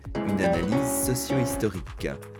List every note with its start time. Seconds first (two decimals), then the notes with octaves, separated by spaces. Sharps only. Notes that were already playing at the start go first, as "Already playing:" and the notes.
0.15 F1 E2 C3 E3 G#3
0.28 G#3
0.43 G3
0.53 F#3
0.63 B3
0.72 A#1 A2 F#3 C#4
1.29 C#2 C3 F3 C#4